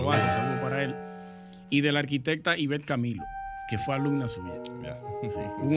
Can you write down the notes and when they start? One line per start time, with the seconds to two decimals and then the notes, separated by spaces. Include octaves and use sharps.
0.12 F#3 A4 D#5 G5
3.19 G5
3.96 A#4
4.43 B2
5.03 G#4
5.35 D#4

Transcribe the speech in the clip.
lo hace, saludo para él. Y de la arquitecta Ivette Camilo, que fue alumna suya. Ya. Sí, un